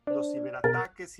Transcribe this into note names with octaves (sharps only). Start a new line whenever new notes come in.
D4 C5 D5
D5
B2 A#4 A6